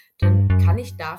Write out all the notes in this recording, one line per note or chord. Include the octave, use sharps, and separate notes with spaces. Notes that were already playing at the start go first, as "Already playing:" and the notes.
G2
F#2